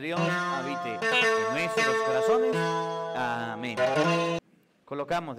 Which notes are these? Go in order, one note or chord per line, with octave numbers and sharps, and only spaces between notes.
E3
F3
A3
B3
A3
A3
E3
B2
C3
D3
E3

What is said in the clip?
Dios habite en nuestros corazones. Amén. Colocamos